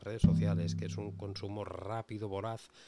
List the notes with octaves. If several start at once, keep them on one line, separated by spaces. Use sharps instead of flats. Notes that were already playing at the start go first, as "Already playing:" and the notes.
G2 E3 G3 A#3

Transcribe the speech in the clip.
redes sociales, que es un consumo rápido, voraz,